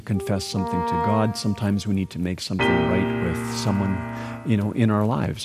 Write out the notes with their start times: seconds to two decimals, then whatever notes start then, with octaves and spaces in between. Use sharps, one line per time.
0.13 G4
0.54 A#3
2.59 C2 A#2 G4 B6 D#7 G7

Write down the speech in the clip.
confess something to God. Sometimes we need to make something right with someone, you know, in our lives,